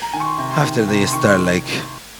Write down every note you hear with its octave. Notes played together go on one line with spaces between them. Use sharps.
A#5
D#3 G#5
C#6
C6
C3
C6
D#3
C3
C6
D#3 C#6
C6